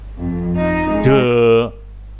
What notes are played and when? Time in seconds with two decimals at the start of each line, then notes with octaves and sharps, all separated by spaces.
0.17 F2
0.56 D#4
0.91 G#3